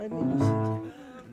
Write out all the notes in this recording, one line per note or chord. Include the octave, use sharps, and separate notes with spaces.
E3
C3
C#3
A2